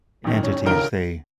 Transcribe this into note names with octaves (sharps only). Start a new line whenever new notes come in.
A1 A2 D#3
C#4
C#2 D3 D#3 A#4 D7 G7